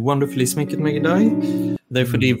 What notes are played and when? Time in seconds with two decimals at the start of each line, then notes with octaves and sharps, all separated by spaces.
0.24 F#3 C#4
0.38 F#3
0.53 F#3
0.67 F#3 D4
0.79 A#2 D#4
0.90 D4
0.97 F#3 C#4
1.12 F#3 D4
1.26 F#3 D#4
1.41 F#3 E4
1.56 A#2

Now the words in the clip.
wonderfully sminket meg i dag. Det er fordi mm.